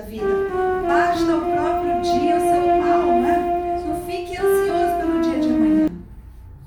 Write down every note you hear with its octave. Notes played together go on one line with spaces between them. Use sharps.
G4
F#4
F4
E4
F4
G4
F4
E4
D#4